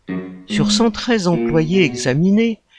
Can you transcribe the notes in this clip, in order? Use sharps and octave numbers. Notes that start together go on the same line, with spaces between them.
F#2
G#2
A#2
B2
B2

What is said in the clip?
Sur 113 employés examinés,